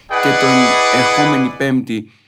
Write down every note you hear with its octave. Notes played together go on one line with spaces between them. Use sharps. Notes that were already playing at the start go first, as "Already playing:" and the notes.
E4 G#4 B4 D5 D#5 F#5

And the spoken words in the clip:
και τον ερχόμενη Πέμπτη